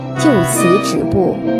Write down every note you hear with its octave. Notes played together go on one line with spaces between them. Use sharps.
B3 E4 F#4
D5 D#5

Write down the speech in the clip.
就此止步，